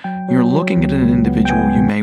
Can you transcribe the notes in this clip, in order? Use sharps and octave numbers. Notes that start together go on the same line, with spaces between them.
F#3 G5
F#3
F#3
C#2
C#2
B3
G5
B3 G#5
B2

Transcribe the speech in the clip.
you're looking at an individual, you may